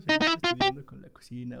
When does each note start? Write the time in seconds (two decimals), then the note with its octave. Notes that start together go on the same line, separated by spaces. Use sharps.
0.09 D#4
0.22 D#4
0.27 E4
0.44 F4
0.61 G4